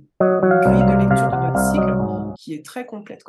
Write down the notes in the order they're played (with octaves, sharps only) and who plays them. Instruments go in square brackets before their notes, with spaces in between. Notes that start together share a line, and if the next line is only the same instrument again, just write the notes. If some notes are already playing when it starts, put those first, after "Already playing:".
[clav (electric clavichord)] F#3 D#5
F#3
F5
C2
F5
C3
C3 F5
C3 F#5
C2 F5
F#3 D#5
G#2